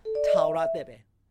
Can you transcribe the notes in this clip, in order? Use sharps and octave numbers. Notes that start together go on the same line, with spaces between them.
A4
D5
D#5
E5